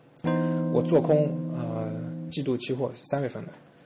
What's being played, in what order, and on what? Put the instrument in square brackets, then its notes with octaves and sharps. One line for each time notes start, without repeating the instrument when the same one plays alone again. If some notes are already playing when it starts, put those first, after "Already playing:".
[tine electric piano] E3 B3 D#4 C5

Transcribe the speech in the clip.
我做空呃季度期货三月份的